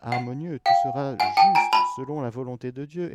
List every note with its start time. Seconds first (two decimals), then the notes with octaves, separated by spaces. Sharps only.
0.12 F#5
0.66 F5 G5
1.20 F#5 G#5
1.37 G5 A5
1.55 G#5 A#5
1.73 A5 B5